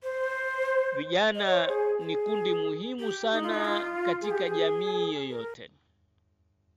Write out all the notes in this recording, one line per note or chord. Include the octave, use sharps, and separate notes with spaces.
C5
D#5
C#5
C5
G#4
G#4
G4
D#4
F4
D#4
F4
G#4
G4
G#4
A#4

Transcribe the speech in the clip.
Vijana ni kundi muhimu sana katika jamii yoyote